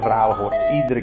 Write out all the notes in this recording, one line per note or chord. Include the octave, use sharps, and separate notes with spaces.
G5
D#6
E5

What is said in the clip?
verhalen gehoord. Iedere